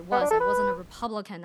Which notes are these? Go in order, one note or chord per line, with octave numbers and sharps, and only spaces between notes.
B3
D4
A4
B4